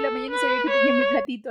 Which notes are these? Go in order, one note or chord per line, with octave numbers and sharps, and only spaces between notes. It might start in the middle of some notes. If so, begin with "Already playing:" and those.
Already playing: A4
B4
C#5